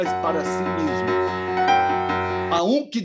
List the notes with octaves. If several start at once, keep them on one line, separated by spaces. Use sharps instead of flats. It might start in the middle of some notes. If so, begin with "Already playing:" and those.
F#2 F#5
F#3
F#2
F#2
F#3
F#2
F#3
F#3
F#5
F#2 G5
F#2
F#2
F#3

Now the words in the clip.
es para sí mismo. Aunque